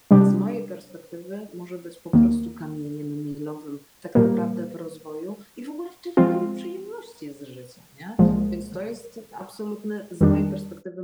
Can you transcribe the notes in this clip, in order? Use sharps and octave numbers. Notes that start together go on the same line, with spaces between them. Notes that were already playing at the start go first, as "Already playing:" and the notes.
C3 G3 D4 G4
D#2 D#3 A#3
A#2 G3 A#3
F3 G#3 C4 F4
C2 A#2 F3 G#3
F2 D#3 G3 D4